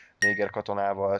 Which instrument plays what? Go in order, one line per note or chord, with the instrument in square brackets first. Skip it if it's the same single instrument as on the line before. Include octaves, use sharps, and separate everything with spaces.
[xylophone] A#6